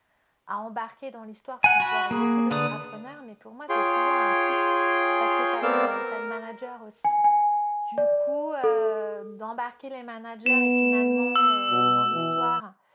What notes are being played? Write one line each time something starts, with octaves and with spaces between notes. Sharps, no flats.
F#5 G#5
F#4 B5
A#3 G#4
D3 B4 D5 D#6
F4 G#4 C#5 G5 C6
B3 C4 A#4 D5 F5 E6
A#4
G#5
G#5
D5
A4
B3 E7
E6
B2
E3